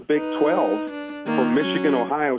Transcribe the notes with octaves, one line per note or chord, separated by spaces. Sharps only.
D#4 B4
D4
D#3 A#3
F#3 C#4